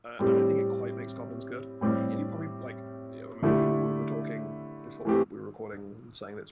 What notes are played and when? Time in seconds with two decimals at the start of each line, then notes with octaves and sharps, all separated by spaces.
0.19 A2 G3 C4 G4
1.81 A2 G3 C4 G4
3.42 D3 A3 E4 G4
5.05 E3 A3 C4 G4